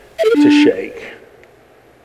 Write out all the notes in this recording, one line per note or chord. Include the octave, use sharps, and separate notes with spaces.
E5
A4
A#4
D4